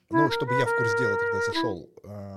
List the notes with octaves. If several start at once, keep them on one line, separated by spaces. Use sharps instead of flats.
E4
A#4
B4
A#4
E4